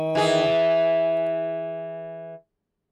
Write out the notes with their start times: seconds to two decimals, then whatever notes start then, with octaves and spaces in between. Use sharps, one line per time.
0.15 E3 G#4